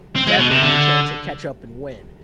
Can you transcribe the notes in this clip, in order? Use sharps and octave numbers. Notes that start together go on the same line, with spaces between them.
C4
G#3
B2
C3
D3